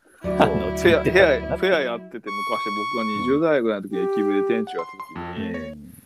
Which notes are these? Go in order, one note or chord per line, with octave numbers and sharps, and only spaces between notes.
D2 F#3 E4 F#4 D5
C#6
G4
F#5
C6
C6
F2
A3
C#5